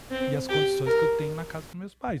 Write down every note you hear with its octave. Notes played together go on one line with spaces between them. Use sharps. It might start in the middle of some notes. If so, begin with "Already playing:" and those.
C4
G4
A#4